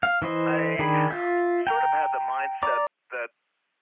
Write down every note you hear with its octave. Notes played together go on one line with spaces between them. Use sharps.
F5
E3 E4 C5 D#5
D#3 D4 G#4 B5
F4 E5
G5 A#5
D5 A#5 D6